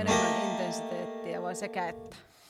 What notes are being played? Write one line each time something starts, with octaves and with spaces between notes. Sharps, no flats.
A3 A#3 G4 D#5